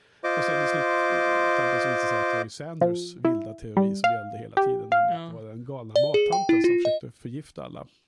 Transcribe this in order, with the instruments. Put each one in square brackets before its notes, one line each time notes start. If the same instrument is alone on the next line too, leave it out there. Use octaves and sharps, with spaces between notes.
[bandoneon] F4 C5 D#5 D6
[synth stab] F3
E4
G3
F5
G4
F5
[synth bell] D5
G#4
G5
E4
F4
D#5